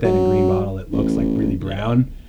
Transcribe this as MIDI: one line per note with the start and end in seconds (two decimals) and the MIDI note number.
0.04 0.62 54
0.93 1.52 33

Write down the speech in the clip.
that in a green bottle, it looks like really brown.